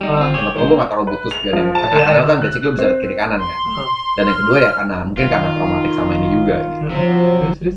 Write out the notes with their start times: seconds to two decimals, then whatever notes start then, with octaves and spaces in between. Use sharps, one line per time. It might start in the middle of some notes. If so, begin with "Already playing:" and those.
0.01 G3 D#4
0.17 C4 F4
0.34 G4 G#4 C#5
0.55 D#3 G#3 C5
0.68 A#3 C4
1.07 B4
1.31 F7
1.53 F3
1.75 A5
1.99 E7
2.23 E6
2.42 F#6
2.79 C4
3.38 C6
4.27 F6
5.17 D#3 F4
6.90 C3 F3 F#3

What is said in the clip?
Ah, yang pertama gue gak terlalu butuh spion yang tengah. Iya, karena iya. kan basic lu bisa lihat kiri kanan kan. Ah. dan yang kedua ya karena mungkin karena traumatik sama ini juga gitu. Terus terus.